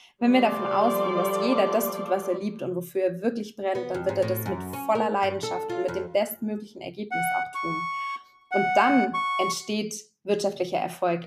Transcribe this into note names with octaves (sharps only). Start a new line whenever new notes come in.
F3 G3 A4 D5 C6
B3
F2
G#2
A2
F#2
C#4
A#4
G2
A4
F4
F2
F#5
C#6
F#5
C#6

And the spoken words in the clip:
Wenn wir davon ausgehen, dass jeder das tut, was er liebt und wofür er wirklich brennt, dann wird er das mit voller Leidenschaft und mit dem bestmöglichen Ergebnis auch tun. Und dann entsteht wirtschaftlicher Erfolg.